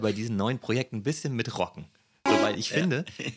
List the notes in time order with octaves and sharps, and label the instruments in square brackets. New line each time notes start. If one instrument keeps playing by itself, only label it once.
[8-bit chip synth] C#4 E4 [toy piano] D4 F#4 G#5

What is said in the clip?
bei diesen neuen Projekten ein bisschen mitrocken. So, weil ich finde,